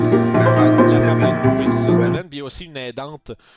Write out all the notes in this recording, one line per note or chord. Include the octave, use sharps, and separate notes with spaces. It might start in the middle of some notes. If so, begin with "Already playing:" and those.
Already playing: A#1 A#2 D#4
A#3 G4
A#1
C5
D#4
A#2 C5
A#3
A#1
C2
A#2
F3